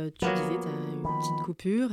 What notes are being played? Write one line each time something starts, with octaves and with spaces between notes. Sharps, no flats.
F3 F#3 A#3 B3
D#3 F3 B5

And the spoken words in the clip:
tu disais, tu as une petite coupure.